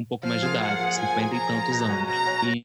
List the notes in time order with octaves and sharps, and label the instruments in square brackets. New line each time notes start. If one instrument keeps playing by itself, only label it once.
[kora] F3 [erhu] F5
[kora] A#3 F4 G#4
[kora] F3 [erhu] F#5
[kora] A#3 F4 G#4
[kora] F3 [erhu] G#5
[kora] A#3 F4 G#4
[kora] F3 [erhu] A#5
[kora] A#3 F4 G#4
B2
F#3 C#4 F#4
[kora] B2 [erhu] A#5
[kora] F#3 C#4 F#4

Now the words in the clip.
um pouco mais de idade, aos 50 e tantos anos. E